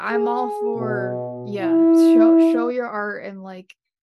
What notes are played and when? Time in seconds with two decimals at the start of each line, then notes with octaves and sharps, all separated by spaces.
0.11 G#4
0.76 B2
1.61 E4